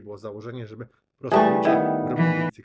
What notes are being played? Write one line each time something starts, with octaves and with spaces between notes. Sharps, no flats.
E3 G3 A3 G#4 A5 C#6
D#3 B3 E4
E3